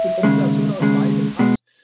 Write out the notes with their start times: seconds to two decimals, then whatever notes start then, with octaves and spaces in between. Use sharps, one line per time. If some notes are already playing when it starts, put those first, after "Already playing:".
Already playing: E5
0.23 D#2 C#3 G#3
0.80 D#2 C#3 G#3
1.39 B2 G#3